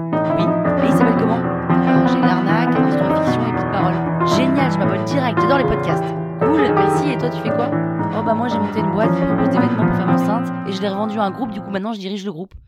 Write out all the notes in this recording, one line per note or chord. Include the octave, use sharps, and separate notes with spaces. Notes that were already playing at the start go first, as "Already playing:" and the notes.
Already playing: E3
A2 D#4
E4
F3
D#4
F2 D4
C#4
C4
F3
B3
B2 C4
E2
F3 C4
C4
F3
B3
E3 B3
E3
B3
D3 C4
D4
F#2
D#4
B2
E2
E3
E3
F4
G2 E4
E3
A2
E3
E2 F4
C#3
E3 G4
E3
F#2 A4
G#4
D#3
G4
E3
E3
A2 D4
E3
G#2
G#2
G2
E3
F3 C#4
C#4
A2
C4
A#2 B3
F3
F3 C4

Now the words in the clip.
Oui. Et il s'appelle comment? Eh ben, j'ai l'arnaque, un, deux, trois fictions et pique parole. Génial, je m'abonne direct, j'adore les podcasts. Cool, merci. Et toi, tu fais quoi? Oh bah moi, j'ai monté une boîte qui propose des vêtements pour femmes enceintes, et je l'ai revendu à un groupe, du coup maintenant, je dirige le groupe.